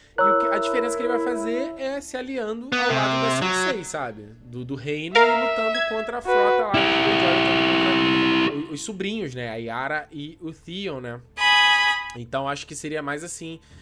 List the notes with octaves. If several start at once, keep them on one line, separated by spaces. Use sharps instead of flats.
E4 A#4 C#5 A#5 E6 F#6
B3
C3
F#3
A#4 E5 F5
G#6
F#4 B4
E4 G4
G#5 B5 D#6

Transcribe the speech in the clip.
E o que, a diferença que ele vai fazer é se aliando ao lado da Cersei, sabe? Do, do reino e lutando contra a frota lá dos Greyjoy, lutando contra os, os sobrinhos, né? A Yara e o Theon, né? Então acho que seria mais assim